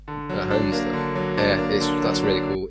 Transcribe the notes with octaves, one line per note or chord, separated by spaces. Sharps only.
D3
F#3
D4
A#3
D3
F#3
D4
A#3
D3
F#3
D4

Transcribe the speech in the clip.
at home and stuff. Uh, it's that's really cool.